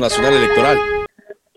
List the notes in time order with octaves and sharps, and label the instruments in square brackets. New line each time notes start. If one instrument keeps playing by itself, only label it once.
[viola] G#4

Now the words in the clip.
Nacional Electoral.